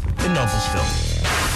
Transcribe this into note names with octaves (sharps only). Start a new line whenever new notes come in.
C4 D4 G#5